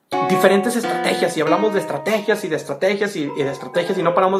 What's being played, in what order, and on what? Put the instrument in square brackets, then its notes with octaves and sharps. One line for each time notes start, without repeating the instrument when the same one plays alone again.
[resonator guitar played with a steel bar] C#4 F#4
F3 B3
D#4
[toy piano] F#4 A#4 B4 A#5 B5
F#4 B4 F#5
G5
D4 A4 D#5 F5 B5 E6
D4 D#4 E5
F4 F#4 C5 C6 D#6 E6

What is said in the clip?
diferentes estrategias y hablamos de estrategias y de estrategias y, de estrategias y no paramos